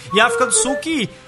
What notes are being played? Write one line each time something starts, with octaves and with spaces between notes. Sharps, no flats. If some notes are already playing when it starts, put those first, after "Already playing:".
C#6
A#4
A4
D5